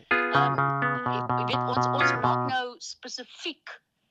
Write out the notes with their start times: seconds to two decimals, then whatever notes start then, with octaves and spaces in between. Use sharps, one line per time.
0.11 B3 F4 G#4
0.35 C#3
0.58 C#3
0.82 B3
1.06 B2
1.30 B2
1.53 B2
1.77 B2
2.00 B3 C#4 F4
2.24 B2